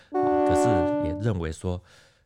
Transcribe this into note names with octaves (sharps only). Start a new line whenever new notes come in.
D4 F#4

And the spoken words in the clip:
啊，可是也认为说，